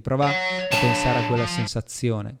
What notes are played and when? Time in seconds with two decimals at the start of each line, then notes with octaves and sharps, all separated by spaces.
0.23 C#5 F#5
0.72 D3 C#5 A5
1.37 F3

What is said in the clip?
Prova a pensare a quella sensazione.